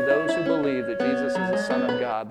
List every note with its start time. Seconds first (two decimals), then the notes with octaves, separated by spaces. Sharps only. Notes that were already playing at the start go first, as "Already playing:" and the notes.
Already playing: C#5
0.10 E4
0.29 E4
0.46 C#4
0.63 C#4 D#5
0.67 C#5
1.00 B3
1.35 F#3
1.53 G#3
1.70 B3
1.89 B4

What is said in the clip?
Those who believe that Jesus is the Son of God.